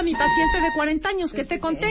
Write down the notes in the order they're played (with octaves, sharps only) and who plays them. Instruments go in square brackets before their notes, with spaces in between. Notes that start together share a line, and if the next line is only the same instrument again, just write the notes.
[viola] A#5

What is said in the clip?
a mi paciente de 40 años que Sí, te sí, conté.